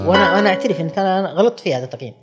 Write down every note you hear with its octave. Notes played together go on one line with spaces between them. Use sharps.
C#4 B4 C#5 B5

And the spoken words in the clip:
وأنا أنا أعترف إن أنا غلطت في هذا التقييم.